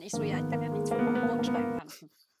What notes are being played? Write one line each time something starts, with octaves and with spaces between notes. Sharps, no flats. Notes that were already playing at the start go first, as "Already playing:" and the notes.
A#1 G#2 D#3 A#3
B3
A#3
G#3
A#3
B3
A#3
B3
A#3
B3
A#3
B3
A#3